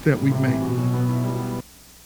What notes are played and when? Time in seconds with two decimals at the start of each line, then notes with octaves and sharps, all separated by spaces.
0.16 A2 G3
0.31 C3
0.48 E3
0.62 B2 F#4
0.78 F#3
0.93 B3
1.09 E4
1.24 G3
1.39 B3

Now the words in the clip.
that we make.